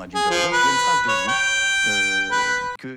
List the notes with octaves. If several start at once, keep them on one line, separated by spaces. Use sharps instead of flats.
G#4
F3
B4
C#5
G5
B4